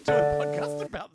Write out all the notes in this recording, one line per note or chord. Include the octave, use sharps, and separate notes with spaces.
D3